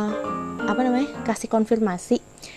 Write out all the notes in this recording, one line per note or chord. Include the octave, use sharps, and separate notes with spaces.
D4 G#4 C5 D5
F2 G#3 D6
A3 A#3 D4 F6
E2 A#3 C4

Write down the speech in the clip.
apa namanya kasih konfirmasi